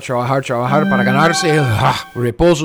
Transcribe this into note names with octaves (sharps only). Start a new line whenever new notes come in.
G3 G5
C#6